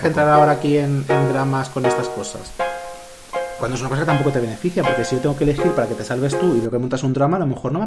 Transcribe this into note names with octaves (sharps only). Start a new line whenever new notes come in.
F#4 A#4 D#5 G#5
F#4 A#4 D#5 G#5
F#4 A#4 D#5 G#5
C5 F5 G#5 C6
C5 F5 G#5 C6
C5 F5 G#5 C6
C5 F5 G#5 C6
F4 G#4 C5
F4 G#4 C5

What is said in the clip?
que entrar ahora aquí en, en dramas con estas cosas? Cuando es una cosa que tampoco te beneficia, porque si yo tengo que elegir para que te salves tú y veo que montas un drama, a lo mejor no me